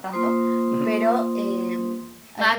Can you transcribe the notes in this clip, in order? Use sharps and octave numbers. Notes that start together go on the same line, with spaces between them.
A#3 F4 C5 C6 D#6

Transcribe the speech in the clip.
tanto, pero... eh, Más